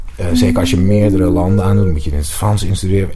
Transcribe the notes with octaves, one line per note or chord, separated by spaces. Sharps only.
B3
C4
C5
D4
A#4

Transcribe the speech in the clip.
Uh, zeker als je meerdere landen aandoet, moet je in het Frans instuderen.